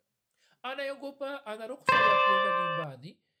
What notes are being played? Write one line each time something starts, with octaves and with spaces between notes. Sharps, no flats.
C5 D5